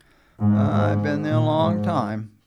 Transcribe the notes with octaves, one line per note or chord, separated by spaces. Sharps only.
G#2
G#2
A#2
G#2